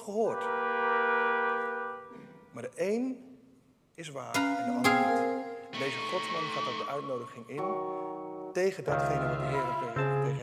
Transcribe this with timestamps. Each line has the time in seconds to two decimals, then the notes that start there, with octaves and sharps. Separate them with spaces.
0.25 A#3 G4 A#4 B4
4.34 C#4 B4 F5 A#5
4.65 B3
4.84 C4 G#4 F5
5.08 A#4
5.74 A3 D#4 C#6
7.57 D#3 F#3 C#6
8.88 C#2 D#3 F4 E5 F5
9.54 B5
9.96 C#3 C4 G#4 A5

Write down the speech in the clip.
gehoord. Maar de een is waar en de ander niet. En deze godsman gaat op de uitnodiging in tegen datgene wat de Heer hem tegen, tegen